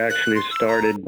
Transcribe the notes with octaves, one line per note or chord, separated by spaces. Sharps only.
F#6
C6
E6
A#5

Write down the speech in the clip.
actually started,